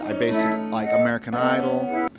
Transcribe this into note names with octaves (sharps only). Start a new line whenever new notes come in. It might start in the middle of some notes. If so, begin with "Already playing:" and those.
Already playing: D#4
C#4
A3 E4 A4 C#5 E5
A4 D#5 F#5
B3 A4 D#5 F#5
C#4
E4 G#4 B4 F#5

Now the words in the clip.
I based it like American Idol,